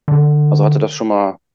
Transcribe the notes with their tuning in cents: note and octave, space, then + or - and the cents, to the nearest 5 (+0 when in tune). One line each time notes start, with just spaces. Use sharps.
D3 +20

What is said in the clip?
Also hatte das schon mal